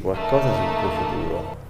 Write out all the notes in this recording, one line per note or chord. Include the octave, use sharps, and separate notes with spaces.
A3 A#3 D#4 A5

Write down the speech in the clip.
qualcosa sul tuo futuro,